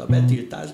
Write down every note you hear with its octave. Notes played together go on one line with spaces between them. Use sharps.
B2 B3